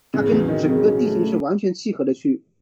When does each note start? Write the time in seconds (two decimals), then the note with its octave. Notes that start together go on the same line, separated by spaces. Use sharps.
0.14 A1 C#3
0.31 E2
0.37 F#3
0.48 D#3
0.59 F#3
0.65 C#3
0.82 F#3
1.05 A3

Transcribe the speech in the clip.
它跟整个地形是完全契合的去